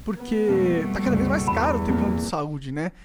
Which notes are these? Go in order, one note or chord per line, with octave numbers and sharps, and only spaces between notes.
B3
F2 B2 G3 A3 A#3
F#1 C2
E2 G2 B5
F2 A#2 A#3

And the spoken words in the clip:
Porque tá cada vez mais caro ter plano de saúde, né?